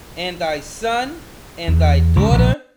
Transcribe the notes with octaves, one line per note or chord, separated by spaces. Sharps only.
E2
C#2
A#1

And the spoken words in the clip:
and thy son and thy daughter